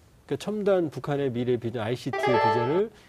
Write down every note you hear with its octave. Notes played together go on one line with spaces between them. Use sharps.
G4
E5
G#4
D5
A4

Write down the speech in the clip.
그러니까 첨단 북한의 미래 비전, ICT의 비전을